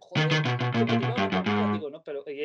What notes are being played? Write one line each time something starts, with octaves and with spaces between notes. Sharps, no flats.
D#3
D#3
B2
B2
A#2
A#2
B2
G2
F#2
G#2